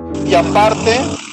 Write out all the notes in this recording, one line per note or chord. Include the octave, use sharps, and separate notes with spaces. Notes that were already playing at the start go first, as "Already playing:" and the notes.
Already playing: E2
D3 G3 D4
E2
D3 G3 D4
G1
F#2 F#3 A3 D4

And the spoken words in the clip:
y aparte